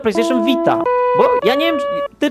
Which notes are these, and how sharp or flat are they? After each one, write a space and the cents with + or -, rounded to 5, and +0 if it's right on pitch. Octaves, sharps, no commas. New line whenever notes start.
E4 +25
B4 +5
C#5 +45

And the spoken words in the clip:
PlayStation Vita, bo ja nie wiem, ty